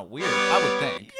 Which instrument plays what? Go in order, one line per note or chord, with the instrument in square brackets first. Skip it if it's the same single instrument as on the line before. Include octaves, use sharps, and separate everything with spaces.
[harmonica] G3 B3 [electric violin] C#5 D6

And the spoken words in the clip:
of weird. I would think.